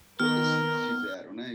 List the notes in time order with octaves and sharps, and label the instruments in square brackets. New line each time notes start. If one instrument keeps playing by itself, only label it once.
[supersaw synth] D#3 [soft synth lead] B3 [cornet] A#4 [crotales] F6